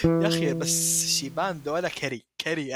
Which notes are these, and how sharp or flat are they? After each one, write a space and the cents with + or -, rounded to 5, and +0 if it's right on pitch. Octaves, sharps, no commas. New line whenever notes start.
E3 +10